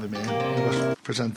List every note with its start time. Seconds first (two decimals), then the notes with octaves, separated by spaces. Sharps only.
0.15 G4
0.28 A#3
0.40 C3
0.57 A#4
0.76 E4